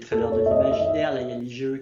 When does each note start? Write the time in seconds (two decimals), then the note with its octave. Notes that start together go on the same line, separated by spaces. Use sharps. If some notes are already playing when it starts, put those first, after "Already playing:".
0.12 A4
0.32 C#5
0.46 E5
0.51 D#5
0.71 E5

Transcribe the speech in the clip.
trailers de l'imaginaire. Là, il y a l'IGE